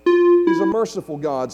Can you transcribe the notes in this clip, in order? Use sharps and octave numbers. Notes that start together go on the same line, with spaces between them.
F4
E4